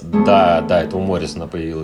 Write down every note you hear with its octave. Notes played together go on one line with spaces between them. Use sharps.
D2 A3 B3 G#4 C5 A5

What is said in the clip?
Да, да, это у Моррисона появилось.